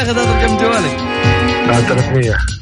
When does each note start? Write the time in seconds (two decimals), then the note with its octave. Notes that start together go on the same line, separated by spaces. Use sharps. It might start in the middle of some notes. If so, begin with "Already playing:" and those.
0.12 F4 G4 C5
0.56 B3 C4 E4 G#4
1.01 B3 C#4 D4 F#4 G#4 A#4
1.79 A#2 D3 F#3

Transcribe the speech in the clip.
اخذ هذا الرقم من جوالك. آه، 300